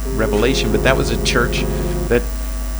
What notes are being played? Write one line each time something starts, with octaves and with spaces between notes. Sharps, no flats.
C3
G#3
F3
D2
C3
G#3
F3
D2
F3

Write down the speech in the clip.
Revelation, but that was a church that